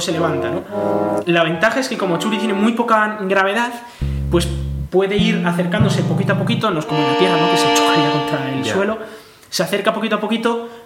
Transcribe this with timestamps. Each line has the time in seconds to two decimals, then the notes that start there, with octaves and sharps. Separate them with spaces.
0.09 F#2 F4
0.68 E2 G#2 G3 G#3
1.24 F4
1.52 G#5
1.96 D4 F#4
4.01 C#2
5.19 F3
5.80 B2 D3 F3 G3
6.87 A#3 D4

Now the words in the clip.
se levanta, ¿no? La ventaja es que como Churi tiene muy poca gravedad, pues puede ir acercándose poquito a poquito, no es como en la Tierra, ¿no? Que se chocaría contra el suelo. Se acerca poquito a poquito,